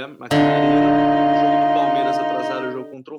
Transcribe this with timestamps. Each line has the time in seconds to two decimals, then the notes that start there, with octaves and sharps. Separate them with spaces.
0.31 D3 D#4 F4